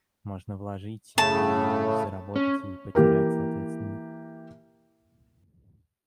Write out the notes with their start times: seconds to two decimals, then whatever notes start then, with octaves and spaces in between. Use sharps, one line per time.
1.18 A2 C#3 A3 A5
2.36 C#4
2.95 E3 A#3 G4 A#4